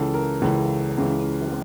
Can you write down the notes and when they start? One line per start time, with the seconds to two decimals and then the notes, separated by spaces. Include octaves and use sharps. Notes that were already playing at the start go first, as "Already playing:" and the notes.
Already playing: C#2 C#3 E3 A4
0.14 A#4
0.42 C#2 C#3 E3 A4
0.97 C#2 C#3 E3